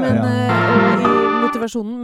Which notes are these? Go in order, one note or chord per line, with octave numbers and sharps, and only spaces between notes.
A2
F3 A3 A#3
G3
D4 G4 D#6